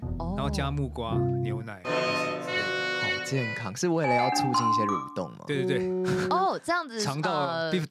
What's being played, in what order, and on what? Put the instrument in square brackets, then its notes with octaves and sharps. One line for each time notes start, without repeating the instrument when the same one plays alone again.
[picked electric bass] F1 E2 B2
D2
[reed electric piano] G2 C3 F4
[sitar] B2 D3 F3 [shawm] D#5
[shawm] F#4
B4
[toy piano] G#5
F#5
D4
C6
D6
[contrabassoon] F#3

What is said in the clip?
然后加木瓜、牛奶或是之类的，好健康，是为了要促进一些蠕动吗？对对对。哦，这样子 肠道